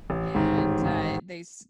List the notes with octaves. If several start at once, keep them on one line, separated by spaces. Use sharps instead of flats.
A1
G#2 D#3
A1
G#2 D#3